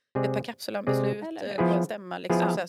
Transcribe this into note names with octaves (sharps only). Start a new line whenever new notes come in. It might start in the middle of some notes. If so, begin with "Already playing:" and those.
C3 G#3 C4 G#4 D5
C3 G#3 C4 G#4 D5
F3 B3 E4 G#4
F3 B3 E4 G#4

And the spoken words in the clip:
ett Eller hur? eh, på en stämma. Liksom, Ja. så här,